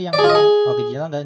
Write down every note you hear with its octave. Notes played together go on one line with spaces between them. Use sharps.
D5
G#4
F4
D#5
G#4